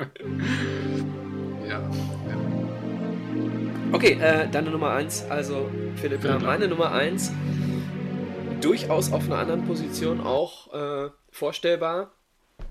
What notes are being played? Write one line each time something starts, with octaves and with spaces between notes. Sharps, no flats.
G2 D3 G3 C4
A#2 F3 A3 C4 D#4
G#2 F3 G#3
G2 D3 F#3 B3
F#2 D3 F#3 A#3